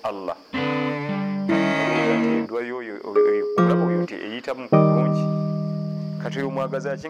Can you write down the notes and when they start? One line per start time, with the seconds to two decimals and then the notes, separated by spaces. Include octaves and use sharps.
0.54 D3 C4 B4
1.09 G3
1.49 D#3 C#4 E4
1.96 A#3 E4
3.16 G#4
3.58 F3 D6
4.72 D#3 G3 D#5 D6